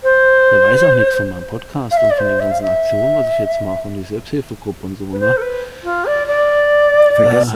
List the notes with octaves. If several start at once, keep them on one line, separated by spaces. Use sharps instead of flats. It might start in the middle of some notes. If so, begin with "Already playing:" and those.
C5
F5
E5
D5
C5
E5
F5
E5
B4
C5
A4
B4
F4
D5
D5